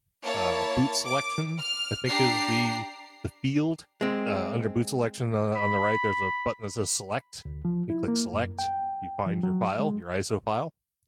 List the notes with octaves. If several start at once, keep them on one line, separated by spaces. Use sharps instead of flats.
A#3 E4 C#5 A5
D6
F6
D4 G4 A#5 C7
G#3 C4
B5
D2
F3
E4
A#3
F#2
G5
F3
F#3
G#3